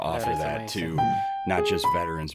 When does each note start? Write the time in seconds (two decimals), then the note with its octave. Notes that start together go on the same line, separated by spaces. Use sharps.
0.23 G#5
0.98 G5
1.58 G#4
1.84 B5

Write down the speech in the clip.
offer is that to not just veterans,